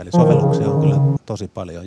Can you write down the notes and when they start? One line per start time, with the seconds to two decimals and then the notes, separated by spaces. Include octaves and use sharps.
0.13 F3
0.22 D#3
0.33 C#3
0.43 C#3
0.64 C#3
0.77 D#3
0.87 C#3